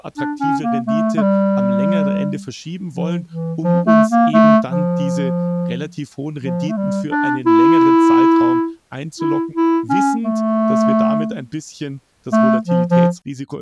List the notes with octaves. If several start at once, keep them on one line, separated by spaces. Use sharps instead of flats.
D4
C#4
A#3
A3
A3
G3
F3
E3
F3
A3
A#3
A3
F3
F3
A3
G3
D4
E4
E4
E4
C#4
A3
A3
F3
F3